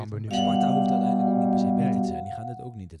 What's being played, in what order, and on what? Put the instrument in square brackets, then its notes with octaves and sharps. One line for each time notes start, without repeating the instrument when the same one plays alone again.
[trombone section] B2 G3 [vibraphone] F5 F#5